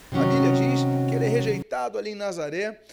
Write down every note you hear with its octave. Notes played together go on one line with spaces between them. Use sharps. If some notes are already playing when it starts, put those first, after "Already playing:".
C3 D#3 F#3 C#4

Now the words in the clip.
A Bíblia diz que ele é rejeitado ali em Nazaré.